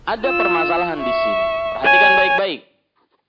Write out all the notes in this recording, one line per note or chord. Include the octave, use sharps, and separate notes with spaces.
F4 E6
E5 C#6
C#5 G#5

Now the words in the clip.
ada permasalahan di sini. Perhatikan baik-baik.